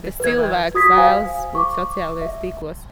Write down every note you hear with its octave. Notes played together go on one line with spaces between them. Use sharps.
B4 G#6
F#4 D#6 G#6 B6
C5 F5 G#5
C#6 D6
E5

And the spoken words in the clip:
tas cilvēks vēlas būt sociālajos tīklos.